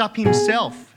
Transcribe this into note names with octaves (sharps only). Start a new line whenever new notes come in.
B2 G#4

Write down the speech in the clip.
up himself